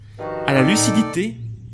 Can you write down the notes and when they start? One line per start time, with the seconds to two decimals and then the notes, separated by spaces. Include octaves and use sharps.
0.18 G2 D#3 F3 F#4
0.55 D#4 A4 D5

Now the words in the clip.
à la lucidité